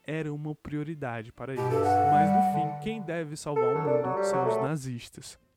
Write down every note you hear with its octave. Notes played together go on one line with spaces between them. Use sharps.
B2 G4
G2 A4
F#5
G3
D3
A4
F#2
D4
F#3
G3
F#3
A3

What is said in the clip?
era uma prioridade para eles. Mas mas no fim, quem deve salvar o mundo são os nazistas,